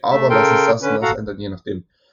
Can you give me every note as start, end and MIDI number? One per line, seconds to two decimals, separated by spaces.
0.11 0.27 57
0.11 0.27 76
0.30 0.70 49
0.30 0.70 69
0.30 0.70 70
0.30 0.70 79
0.30 0.70 84
0.82 0.96 50
0.82 0.96 61
0.82 0.96 71
1.02 1.11 66
1.02 1.11 69
1.02 1.11 77
1.02 1.11 78
1.02 1.11 82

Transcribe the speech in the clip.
aber lass uns das und das ändern, je nachdem.